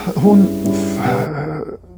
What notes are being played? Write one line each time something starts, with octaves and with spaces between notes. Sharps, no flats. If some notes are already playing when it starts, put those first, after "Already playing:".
Already playing: G#3
G2 G3 C#4 E4 G#4
G2 G3 C#4 E4 G#4
B2 G3 B3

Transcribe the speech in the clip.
hon